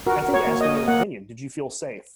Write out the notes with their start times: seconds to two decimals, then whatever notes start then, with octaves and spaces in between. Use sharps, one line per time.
0.07 F#4 A#4
0.34 C#5
0.47 A#3
0.61 D#5
0.88 A#3 F#5